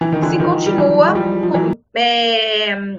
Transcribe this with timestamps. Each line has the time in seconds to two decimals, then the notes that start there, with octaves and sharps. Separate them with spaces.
0.01 E3
0.12 D#3
0.22 D3 E3
0.40 D#3 F3
0.66 G3
0.77 E3 F#3
1.08 G#3
1.15 F3 G3
1.43 F3
1.54 E3 F#3